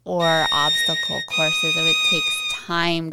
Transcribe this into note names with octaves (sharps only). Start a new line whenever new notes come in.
A#6
D#6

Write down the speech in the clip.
or obstacle courses, if it takes time